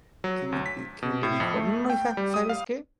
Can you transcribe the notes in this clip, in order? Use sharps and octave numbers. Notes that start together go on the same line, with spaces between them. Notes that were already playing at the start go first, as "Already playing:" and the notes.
F#3
D2
B6
B2
A2
F2
A3
G5
G3
D#6
F5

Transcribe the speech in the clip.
que, mi, que le dijo, no, hija, ¿sabes qué?